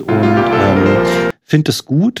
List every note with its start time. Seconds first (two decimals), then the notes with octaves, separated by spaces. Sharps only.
0.08 C2 F4
0.23 G3 F4
0.37 A#2 G4
0.51 C2 A4
0.67 C2 C5
0.76 A#4
0.81 F3 C5
0.96 A#2 C5
1.10 A#4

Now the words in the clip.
Und ähm, finde es gut.